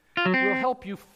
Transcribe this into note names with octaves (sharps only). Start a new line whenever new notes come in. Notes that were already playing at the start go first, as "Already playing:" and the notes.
F4
F#3
C4